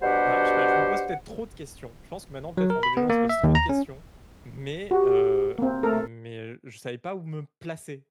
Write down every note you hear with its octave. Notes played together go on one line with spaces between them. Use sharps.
B2 G3 D4 G4 C5 F#5
F#3
A#4
B5
B3
A#3
E5
D#2
A#5
C#4
F#4 G4
A#3 C4
A3 A4 A#4